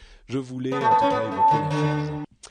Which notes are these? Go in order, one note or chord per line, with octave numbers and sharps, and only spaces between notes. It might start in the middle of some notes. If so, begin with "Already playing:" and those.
B3
A3
B3
C#4
B3
A3
D3
D3